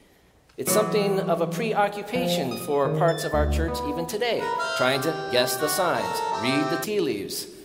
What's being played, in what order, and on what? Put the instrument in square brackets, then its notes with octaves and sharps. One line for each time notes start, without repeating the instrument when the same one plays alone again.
[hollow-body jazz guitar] E3 F#3
[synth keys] F3
D#6
D#3
A6
D2
B3
[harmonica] A#4 B4
C5 E5 F5
G4
F#4
A4 A#4
C4 G4 E5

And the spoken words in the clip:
It's something of a preoccupation for parts of our church even today, trying to guess the signs, read the tea leaves,